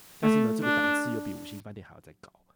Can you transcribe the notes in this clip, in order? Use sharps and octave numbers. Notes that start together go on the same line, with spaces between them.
A3
D4